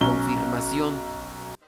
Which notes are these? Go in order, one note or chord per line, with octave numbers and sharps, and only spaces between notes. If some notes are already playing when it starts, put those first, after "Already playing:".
B1 C#4 G7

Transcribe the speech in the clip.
confirmación?"